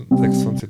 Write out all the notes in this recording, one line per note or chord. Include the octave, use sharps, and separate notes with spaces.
C3 G3 C4